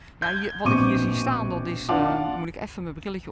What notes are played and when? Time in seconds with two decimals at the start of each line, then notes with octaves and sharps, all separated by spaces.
0.22 G6 G#6
0.65 A#1 B2 C4 C#6 D6 D#7
1.89 D4 F4 F5 F#5 A5 D6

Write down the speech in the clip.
Ja, hier, wat ik hier zie staan, dat is, eh, moet ik even mijn brilletje